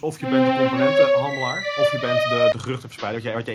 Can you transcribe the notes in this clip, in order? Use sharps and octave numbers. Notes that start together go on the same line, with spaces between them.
C4
C#5
B6
D5
D#5